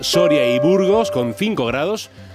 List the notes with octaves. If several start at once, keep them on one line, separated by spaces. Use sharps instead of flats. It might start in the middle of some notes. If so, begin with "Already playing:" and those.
G4 D5